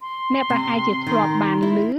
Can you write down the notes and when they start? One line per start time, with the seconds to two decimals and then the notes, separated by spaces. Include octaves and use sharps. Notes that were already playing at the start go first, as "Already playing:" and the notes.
0.01 C6
0.50 C3
1.07 D#3
1.62 E4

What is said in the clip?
អ្នកប្រហែលជាធ្លាប់បានឮ